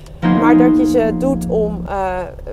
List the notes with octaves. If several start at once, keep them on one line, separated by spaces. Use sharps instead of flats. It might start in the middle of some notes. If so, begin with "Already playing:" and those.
F3 A#3 B3 D#4 G#4 C5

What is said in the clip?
Maar dat je ze doet om uh,